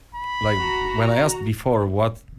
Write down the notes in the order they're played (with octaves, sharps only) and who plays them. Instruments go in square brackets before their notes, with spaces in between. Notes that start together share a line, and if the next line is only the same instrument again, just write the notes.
[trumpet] B5
[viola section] F#4 A#5